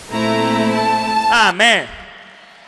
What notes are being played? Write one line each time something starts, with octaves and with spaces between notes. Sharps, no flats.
A#2 A3 C4 E4 A#5
A5